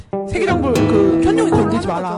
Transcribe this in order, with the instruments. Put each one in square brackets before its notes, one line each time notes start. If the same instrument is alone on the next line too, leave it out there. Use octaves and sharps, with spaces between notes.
[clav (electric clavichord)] G3
E2 G#2 F5
[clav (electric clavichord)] D#2 G#2 [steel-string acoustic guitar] C3 E3
[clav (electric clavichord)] G1 G#4 A#4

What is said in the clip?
세계정보 그 천룡이 경고를 건들지 마라.